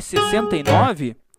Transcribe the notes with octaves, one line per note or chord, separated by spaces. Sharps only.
G#4
E2 G#2 C#5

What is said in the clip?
69,